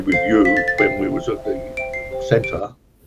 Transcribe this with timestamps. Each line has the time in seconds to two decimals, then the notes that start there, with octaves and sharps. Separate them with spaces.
0.12 A4 C5 F5 C7
0.45 A4 C5 F5 B6
0.57 A6
0.68 A6
0.78 C5 E5 G5 C7
1.11 C5 E5 G5
1.44 C5 E5 G5
1.77 C5 E5 G5 D7
1.93 C7
2.11 G4 C5 G5
2.43 G4 D7